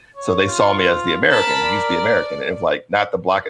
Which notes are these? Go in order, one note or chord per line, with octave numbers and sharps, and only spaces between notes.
C#5
F4
A#4 A5 B5
D5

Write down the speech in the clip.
So they saw me as the American. He's the American. And It was like not the black.